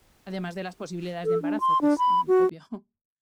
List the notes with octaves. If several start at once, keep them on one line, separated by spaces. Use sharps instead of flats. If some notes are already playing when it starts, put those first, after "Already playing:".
A4
D4
C6
D4
B5
F#4